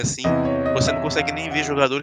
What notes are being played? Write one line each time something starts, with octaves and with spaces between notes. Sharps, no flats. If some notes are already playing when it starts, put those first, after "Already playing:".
E2 C3 E3 D#5
C#5
D#5
E5
F5
F#5